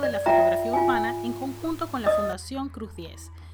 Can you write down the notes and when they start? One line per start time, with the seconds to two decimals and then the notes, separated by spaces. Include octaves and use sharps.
0.03 D5
0.26 F4 E5 G5 A#5
0.73 F4 G#5
2.06 D#5 D#6